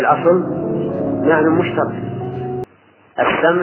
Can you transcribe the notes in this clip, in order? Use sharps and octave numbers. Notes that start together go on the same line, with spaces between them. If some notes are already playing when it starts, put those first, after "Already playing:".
C3 F#3 C4
D3
D#3 D#4
G1 E3 E4
F3 F4
F#3 A3 A4
A1
C#4 C#5
A1 D#4 D#5
F4 F5
A1
A2
C2 F4 F5
F#3
B2
C2
F1 F#4 F#5
E2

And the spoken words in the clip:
الأصل معنى مشترك. السمع